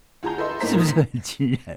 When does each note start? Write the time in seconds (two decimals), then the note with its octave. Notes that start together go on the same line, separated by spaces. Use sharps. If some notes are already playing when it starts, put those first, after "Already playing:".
0.23 D2 F4 G#4 A5 A#5 G6
0.38 A4 B4 D#5 E5 C6
0.60 A2 A#3 D#4 C5 A#5 B6
0.75 G#2 D#6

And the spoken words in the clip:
是不是很惊人？